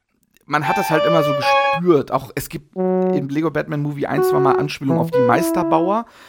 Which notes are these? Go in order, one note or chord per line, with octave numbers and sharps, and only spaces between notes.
G5 A5
D5
C#5 G#5
F#3
F#4
E3
B4
E4